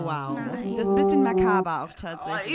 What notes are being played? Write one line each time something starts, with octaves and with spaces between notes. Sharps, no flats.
D4
C#4
B3
G3
A#3
G3
F#3